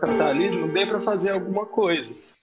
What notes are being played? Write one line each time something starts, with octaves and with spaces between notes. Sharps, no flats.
A#3 G4 A4